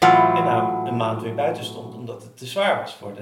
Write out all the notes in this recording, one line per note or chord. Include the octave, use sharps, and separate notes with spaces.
A2 E3 F#3 F4 F#5